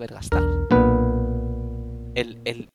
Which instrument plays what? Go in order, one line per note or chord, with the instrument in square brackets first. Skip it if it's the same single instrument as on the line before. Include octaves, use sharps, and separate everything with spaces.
[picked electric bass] B1 E2 D4 [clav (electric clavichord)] A#4
[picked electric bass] B1 A#3 D4 [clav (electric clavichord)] A#2 B3 B4